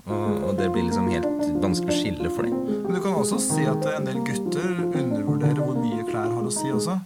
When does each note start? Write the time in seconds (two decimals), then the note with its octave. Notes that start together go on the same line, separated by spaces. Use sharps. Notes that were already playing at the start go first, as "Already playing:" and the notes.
0.10 F4
0.26 G#3
0.42 C5
0.58 F4
0.74 A#3
0.91 A#3
1.06 F4
1.23 D4
1.39 D4
1.55 F3
1.72 F3
1.88 D4
2.04 D4
2.20 F4
2.37 A#2
2.52 C4
2.68 G#3
2.85 G4
3.00 G4
3.16 G#3
3.32 C4
3.50 D#3
3.65 G#3
3.82 C5
3.98 G3
4.14 A#3
4.29 G3
4.46 F3
4.62 F3
4.78 F3
4.94 C4
5.11 D4
5.27 D3
5.43 D3
5.59 D4
5.75 A#3
5.92 F4
6.08 F4
6.24 F4
6.41 G#3
6.56 D#4
6.73 G#3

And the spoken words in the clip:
Og, og det blir liksom helt vanskelig å skille for dem. Men du kan også si at en del gutter undervurderer hvor mye klær har å si også.